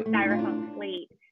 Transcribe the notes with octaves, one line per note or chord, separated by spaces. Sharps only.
A3
E4
D#4
F4
D4